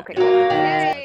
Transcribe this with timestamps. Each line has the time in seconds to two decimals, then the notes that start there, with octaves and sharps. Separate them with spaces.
0.17 F#3 A#3
0.50 D#3